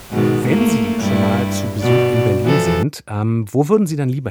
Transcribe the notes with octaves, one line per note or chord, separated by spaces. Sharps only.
G#2 B2 D#3
A3 A#3
G2 G3 E4
B2 D5
E3 F3 A4